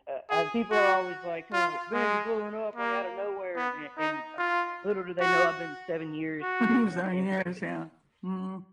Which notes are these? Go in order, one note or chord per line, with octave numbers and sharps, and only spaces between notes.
G#4
F#4
F4
G#3
A#3
B3
D#4
F4
F#4
F#4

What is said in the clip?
Uh, and people are always like, "Oh, man, you're blowing up like out of nowhere," and, and uh, little do they know I've been seven years Seven years, yeah. Mhm.